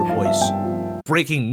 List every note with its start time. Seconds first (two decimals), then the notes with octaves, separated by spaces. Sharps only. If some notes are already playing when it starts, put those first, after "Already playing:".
Already playing: G2 F3 A5
0.09 F5
0.16 G2
0.25 E5
0.41 G2 G5
0.64 F3